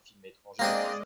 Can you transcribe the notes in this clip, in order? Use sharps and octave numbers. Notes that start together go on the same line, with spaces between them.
G#3 A#3 C4 D4 D5 D#5